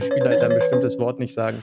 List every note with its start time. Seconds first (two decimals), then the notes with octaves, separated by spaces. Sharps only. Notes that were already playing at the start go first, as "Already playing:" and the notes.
0.01 C#4 B4
0.11 C#5
0.21 B4
0.31 C#5
0.37 E3 B4
0.50 C#5
0.61 B4
0.73 C#4 B4